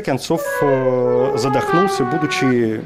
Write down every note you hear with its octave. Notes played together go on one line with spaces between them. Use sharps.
D5
B4 C#5
C5
A4
G#4
A4
G#4
G4
F#4